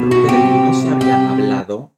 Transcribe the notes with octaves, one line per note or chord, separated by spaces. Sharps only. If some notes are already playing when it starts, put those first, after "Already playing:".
Already playing: B2
F#4
C3 G4
G4